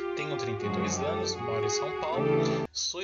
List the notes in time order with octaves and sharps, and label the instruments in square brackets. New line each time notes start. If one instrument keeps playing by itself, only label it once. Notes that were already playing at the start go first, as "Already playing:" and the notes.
Already playing: [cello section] F4 G4
F#2 D3 F3 G#3 F#4 G#4
G4 A4
F#4 G#4
C#3 E3 A3 D4 G4 A4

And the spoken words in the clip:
tenho 32 anos, moro em São Paulo, sou